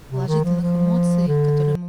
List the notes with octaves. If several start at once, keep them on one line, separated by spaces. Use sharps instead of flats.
C3
D#3
F3
F3
D3